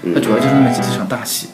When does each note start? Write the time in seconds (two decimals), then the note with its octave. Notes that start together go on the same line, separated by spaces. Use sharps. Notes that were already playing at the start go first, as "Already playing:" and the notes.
0.25 B2 G#3
0.37 E5
0.42 F5
0.54 F#5
0.62 G5
0.78 B2 G3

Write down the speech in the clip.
它主要就是那么几几场大戏。